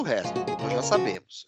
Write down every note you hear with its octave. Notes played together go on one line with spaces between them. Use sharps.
F#2 F3 G#3 F4
F#4
G#4
F2 C#3 F3 A#4
B4
A#4
C#3 F3 F#4